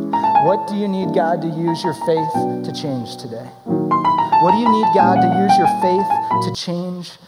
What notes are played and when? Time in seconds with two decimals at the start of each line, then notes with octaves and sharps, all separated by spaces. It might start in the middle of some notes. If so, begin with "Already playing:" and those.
Already playing: E3 G#3 C#4
0.13 A#5
0.23 A5
0.35 G#5
0.45 A5
1.01 E3 G3 A#3 D4
1.67 A#5
1.84 A#5
2.01 A#5
2.17 A5
2.34 B2 F#3 B3 D4 G5
3.66 D#3 F#3 A#3
3.91 C6
4.05 B5
4.18 A#5
4.32 A5
4.49 A#5
4.66 B5
4.83 A5
4.99 A#2 G3 A#3 C#4 G#5
5.16 F#5
5.32 F#5
5.49 G5
5.64 G#5
5.82 A5
5.98 A5
6.10 G#5
6.15 A5
6.31 A#2 F#3 A#3 B5